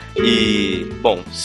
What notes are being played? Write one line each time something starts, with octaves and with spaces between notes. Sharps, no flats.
G#3 A#3 F#4 G4 A4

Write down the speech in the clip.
E, bom,